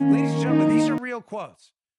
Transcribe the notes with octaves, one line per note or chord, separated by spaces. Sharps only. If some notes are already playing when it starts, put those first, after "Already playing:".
Already playing: D#3 A#3 C#4
D#4